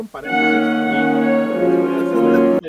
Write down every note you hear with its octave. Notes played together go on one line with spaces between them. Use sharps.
D#3 A#3 C#4 F#5
F#5
D#3 A#3 C#4
C#5
F3 G#3 C#4 F#4
F4
D#3 F#3 A#3 C#4 F4